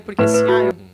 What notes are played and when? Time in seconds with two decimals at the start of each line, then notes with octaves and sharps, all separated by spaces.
0.19 A2 B4
0.34 B4
0.49 F#4